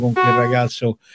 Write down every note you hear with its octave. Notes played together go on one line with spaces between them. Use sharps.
F#4